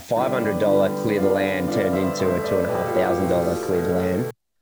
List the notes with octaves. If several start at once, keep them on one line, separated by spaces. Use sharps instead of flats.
D3 G3 B3 B4 D5
B4 D5
D3 G3 B3
D3 G3 B3 D5 F5
D3 G3 B3 D5 F5
C5 E5
B2 A3 C5 E5
B4 D5
B2 A3 G4 B4
F4 A4
E4 G4
B2 A3 F4
B2 A3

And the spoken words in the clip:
five hundred dollar clear the land turned into a two and a half thousand dollar clear the land.